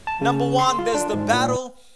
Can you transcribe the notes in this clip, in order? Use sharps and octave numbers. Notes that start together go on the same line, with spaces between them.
A5
C#3
C6
F4
D4
G#2
A#2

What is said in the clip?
Number one, there's the battle